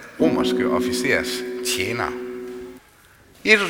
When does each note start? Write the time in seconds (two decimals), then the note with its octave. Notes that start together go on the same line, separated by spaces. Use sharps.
0.19 F#3 B3 C4 D#4 F#4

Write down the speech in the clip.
romerske officers tjener? Jesus